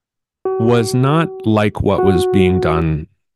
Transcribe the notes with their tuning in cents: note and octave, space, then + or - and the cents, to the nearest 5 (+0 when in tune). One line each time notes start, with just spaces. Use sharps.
F#4 +40
F#4 -10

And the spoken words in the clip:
was not like what was being done